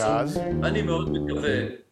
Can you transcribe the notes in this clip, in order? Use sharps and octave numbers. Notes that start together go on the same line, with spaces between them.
D3
F3
D#2
D2
G#2